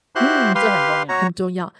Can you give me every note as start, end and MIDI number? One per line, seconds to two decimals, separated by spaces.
0.15 0.53 64
0.15 0.53 66
0.15 0.53 67
0.15 0.53 72
0.15 0.53 84
0.15 0.53 90
0.55 1.03 67
0.55 1.03 71
0.55 1.03 77
0.55 1.03 84
1.09 1.27 66
1.09 1.27 73
1.09 1.27 82